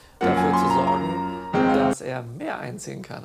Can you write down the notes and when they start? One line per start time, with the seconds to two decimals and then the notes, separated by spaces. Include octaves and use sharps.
0.21 F#2 F3 A#3 F#5
0.37 G#5
0.53 C6
0.70 A#5
0.87 A#5
1.53 F2 D#3 G#3 C4
1.69 F5